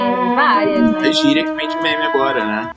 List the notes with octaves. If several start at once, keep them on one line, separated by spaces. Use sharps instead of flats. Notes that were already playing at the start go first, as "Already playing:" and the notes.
Already playing: B3
D#4
E4